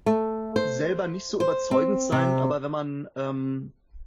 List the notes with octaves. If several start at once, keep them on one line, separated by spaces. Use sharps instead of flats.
A3
C5
C5
C4
C3